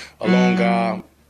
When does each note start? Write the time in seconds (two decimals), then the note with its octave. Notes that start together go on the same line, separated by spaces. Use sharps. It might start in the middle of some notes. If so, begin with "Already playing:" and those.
0.25 F#3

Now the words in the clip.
a long. Uh,